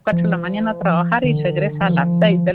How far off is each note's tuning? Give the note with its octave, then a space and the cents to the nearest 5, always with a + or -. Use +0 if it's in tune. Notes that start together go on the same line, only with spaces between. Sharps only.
F3 -35
D3 +45
F3 -25